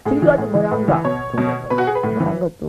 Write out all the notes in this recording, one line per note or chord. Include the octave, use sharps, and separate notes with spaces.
A2 G#4
E3
A2
E3
A2 B4
E3
B2 C#5
B2
B2 B4
F#4
G#4
B4
A2
E3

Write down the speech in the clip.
진리가 뭐란가? 둥근 것도 없고, 뭐란 것도